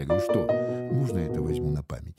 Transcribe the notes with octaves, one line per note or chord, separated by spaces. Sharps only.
F4 D5
A#3 D5
B2 D#5
B2
F4
A#3
B2
B2